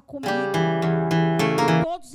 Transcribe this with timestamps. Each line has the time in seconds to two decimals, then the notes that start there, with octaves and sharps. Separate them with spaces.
0.23 C#3 G3 G4
0.54 E3
0.82 E2
1.11 E3
1.39 C#3 A3 A4
1.58 A#3 A#4
1.68 E3